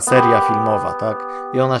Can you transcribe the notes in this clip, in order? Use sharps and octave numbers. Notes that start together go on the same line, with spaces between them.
B3 G4